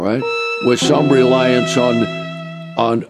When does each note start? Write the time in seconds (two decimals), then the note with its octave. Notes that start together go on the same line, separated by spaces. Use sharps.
0.22 A#4 E6
0.82 E3 C4 F#4 E5